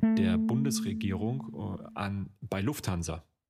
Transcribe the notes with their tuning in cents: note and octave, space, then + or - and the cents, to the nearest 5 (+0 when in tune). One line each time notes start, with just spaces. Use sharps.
A3 +10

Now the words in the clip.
der Bundesregierung äh, an, bei Lufthansa